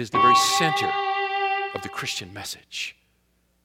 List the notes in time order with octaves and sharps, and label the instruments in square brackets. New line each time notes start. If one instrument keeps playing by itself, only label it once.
[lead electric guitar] G4 [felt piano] C#6